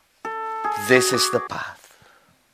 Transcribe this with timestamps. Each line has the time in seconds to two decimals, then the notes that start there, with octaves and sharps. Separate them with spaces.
0.25 A4
0.64 G#4
0.96 F#4
1.13 D6